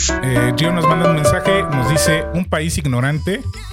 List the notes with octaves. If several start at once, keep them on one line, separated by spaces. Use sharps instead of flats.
F#3 E4
B2 D4
B2
C5
F#3
D5
F#3
D5
E3 D5
A2
C5
A2 D5
C5